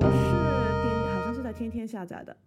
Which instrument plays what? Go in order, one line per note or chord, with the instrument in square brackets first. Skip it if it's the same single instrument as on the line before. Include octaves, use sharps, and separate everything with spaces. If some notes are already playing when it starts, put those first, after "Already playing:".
[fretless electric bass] E1 [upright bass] E2 C#4 [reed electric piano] C3 G3 [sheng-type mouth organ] A#4 D#5